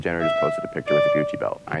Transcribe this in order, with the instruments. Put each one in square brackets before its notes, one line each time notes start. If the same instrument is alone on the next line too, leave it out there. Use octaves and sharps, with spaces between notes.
[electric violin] E5
D5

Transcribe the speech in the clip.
Jenner just posted a picture with a Gucci belt. I